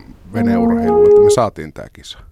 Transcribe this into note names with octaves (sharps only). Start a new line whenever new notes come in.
A#3
G#4